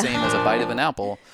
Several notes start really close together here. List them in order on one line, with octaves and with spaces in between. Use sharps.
D4 A#2 F3